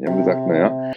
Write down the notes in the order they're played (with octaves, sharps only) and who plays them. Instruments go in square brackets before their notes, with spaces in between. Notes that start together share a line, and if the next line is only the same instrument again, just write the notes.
[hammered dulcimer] C3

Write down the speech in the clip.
Die haben gesagt, naja,